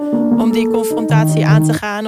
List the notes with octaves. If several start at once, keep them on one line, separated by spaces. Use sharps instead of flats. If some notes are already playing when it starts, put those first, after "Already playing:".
Already playing: D4
A#3
A#3
A4
A4
D#4
D#3
D#4
D#3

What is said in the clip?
om die confrontatie aan te gaan.